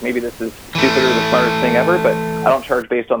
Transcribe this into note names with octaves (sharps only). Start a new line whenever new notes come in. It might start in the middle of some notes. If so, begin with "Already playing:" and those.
E3 A3